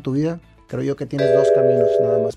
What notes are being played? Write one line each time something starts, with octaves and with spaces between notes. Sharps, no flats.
G4 G#4 B4 D5 E5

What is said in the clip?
tu vida, creo yo que tienes dos caminos nada más